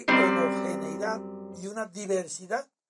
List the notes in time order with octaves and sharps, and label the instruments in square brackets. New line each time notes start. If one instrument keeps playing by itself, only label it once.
[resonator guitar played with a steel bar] F#2 G3 C4 D5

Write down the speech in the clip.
homogeneidad y una diversidad